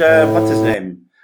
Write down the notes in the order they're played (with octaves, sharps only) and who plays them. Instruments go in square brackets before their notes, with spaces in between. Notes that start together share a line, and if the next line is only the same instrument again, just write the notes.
[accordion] A2